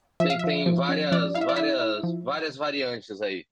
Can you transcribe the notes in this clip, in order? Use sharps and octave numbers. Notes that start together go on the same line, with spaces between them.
F3 E5
F5
F3 E5
F3
C#4
F3 D5
E4 F5
E5
D5
E4 E5
E4
F3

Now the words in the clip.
tem, tem várias, várias, várias variantes aí.